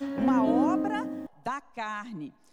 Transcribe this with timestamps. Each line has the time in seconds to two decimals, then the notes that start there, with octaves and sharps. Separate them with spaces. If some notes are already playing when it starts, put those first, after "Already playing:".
Already playing: C#4
0.18 C4
0.46 D#4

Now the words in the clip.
Uma obra da carne